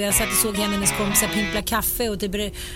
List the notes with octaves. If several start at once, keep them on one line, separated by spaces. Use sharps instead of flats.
B2
D#4 D#5
C#2 C#3
G#3 B3
E4 B4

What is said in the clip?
jag satt och såg henne och hennes kompisar pimpla kaffe och, typ,